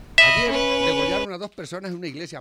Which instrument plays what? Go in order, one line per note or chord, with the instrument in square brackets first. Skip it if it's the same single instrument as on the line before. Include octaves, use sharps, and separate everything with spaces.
[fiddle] D#5 B5 [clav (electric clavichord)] E5
[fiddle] C#4 B4